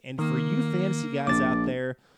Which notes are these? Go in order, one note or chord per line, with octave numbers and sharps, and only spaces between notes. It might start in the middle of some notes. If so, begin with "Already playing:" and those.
D#3 A#3
A#1 D6 A6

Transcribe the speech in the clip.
And for you fantasy guys out there,